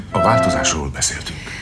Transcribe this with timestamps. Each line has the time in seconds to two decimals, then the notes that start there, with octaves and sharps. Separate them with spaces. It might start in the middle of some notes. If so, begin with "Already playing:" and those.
0.14 F3 C4 E5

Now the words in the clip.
A változásról beszéltünk.